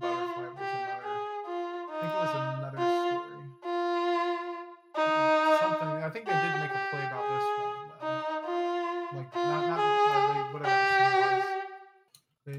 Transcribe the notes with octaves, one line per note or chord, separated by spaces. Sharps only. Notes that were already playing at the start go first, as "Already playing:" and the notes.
Already playing: F4
G4
G#4
F4
D#4
F4
F4
D#4
G4
G4
G#4
D#4
F4
F4
G#4
G4